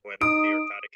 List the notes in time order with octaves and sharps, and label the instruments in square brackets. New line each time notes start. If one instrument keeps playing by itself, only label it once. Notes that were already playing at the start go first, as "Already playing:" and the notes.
[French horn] D#4 [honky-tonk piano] D#6 [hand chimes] D7